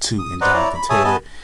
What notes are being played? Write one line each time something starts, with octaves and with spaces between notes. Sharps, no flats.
D#6
B4 C5 D5 D#5 F#5 A#5
E4 C#5 D5 A#5
B5
G#4 C#5 E5 G#5 A5 D#6
B3 D#5 G#5 A5